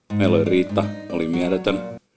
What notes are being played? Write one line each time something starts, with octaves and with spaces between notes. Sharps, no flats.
G#2
D4
G#2
D#4
D5
F#3
A#2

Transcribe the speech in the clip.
Meillä oli Riitta, oli mieletön.